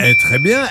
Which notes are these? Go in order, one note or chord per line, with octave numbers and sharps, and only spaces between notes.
D7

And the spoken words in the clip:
Eh, Très bien.